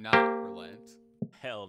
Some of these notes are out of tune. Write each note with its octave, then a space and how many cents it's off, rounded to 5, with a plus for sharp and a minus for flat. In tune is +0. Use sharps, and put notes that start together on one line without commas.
A#3 -15 G4 +0 C5 +20